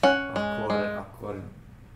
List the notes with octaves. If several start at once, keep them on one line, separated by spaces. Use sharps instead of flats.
C#4 F#5
G#3
G#3